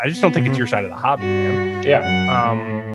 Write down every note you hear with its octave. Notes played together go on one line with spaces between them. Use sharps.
B3
G2 F#4
F#2 F#5
A2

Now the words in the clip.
I just don't think Mhm. it's your side of the hobby, man. Yeah. Um,